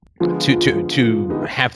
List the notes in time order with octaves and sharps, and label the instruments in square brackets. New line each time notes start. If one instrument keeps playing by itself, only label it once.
[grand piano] D3 G#3 B3 [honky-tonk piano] F3
[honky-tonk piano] F3
[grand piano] D3 G#3 B3 D#4 G4